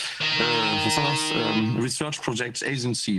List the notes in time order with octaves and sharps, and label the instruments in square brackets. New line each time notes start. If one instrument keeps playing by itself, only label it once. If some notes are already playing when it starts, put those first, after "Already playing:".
[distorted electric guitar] D#3 A#4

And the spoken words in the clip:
äh, was war das? Ähm, Research Projects Agency.